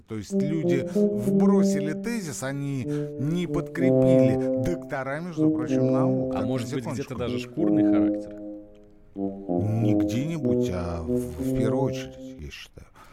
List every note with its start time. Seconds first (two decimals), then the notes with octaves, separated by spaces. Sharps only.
0.32 G3
0.63 F3
0.95 G#3
1.27 G3
2.84 D3
3.48 D3
3.80 C3
5.38 D#3
5.69 C3
7.27 B2
7.59 G#2
9.17 G2
9.48 F2
9.81 G#2
10.44 B2
11.08 B2
11.39 C3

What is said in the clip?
То есть люди вбросили тезис, они не подкрепили доктора, между прочим, наук. А Так, может быть, где-то даже шкурный характер? Не где-нибудь, а в, в первую очередь, я считаю.